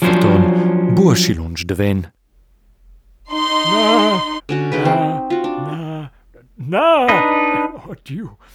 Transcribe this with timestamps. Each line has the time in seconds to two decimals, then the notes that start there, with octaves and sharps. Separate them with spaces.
0.02 F3 F#3 C#4 D4 C5
3.32 D#4 C6
4.49 D3 C#4 F#4
4.72 C#3 D#4 B4
4.85 C4
5.30 F4 F#4
5.44 D4
7.08 D4 D#4 B4 D#5